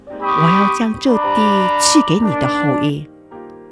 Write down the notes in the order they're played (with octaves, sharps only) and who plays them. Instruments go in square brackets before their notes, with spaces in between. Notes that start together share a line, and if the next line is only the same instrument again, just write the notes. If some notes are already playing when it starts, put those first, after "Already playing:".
[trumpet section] G4 B5 C#6 D#6
D4 A#5 B5 D6
D4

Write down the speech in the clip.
我要将这地赐给你的后裔。